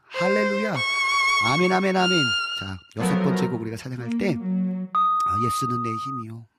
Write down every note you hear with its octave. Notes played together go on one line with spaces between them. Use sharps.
C5
C#6
F6
F3 F#3 A3 B3 A#4
A#3
F#3
D#6